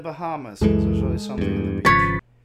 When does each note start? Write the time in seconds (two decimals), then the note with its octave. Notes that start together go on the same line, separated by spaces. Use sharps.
0.61 C#2 F#2 E3 G#3 A4
1.38 E2 G2
1.85 G#1 C#3 F3 B4 C#5 A6 B6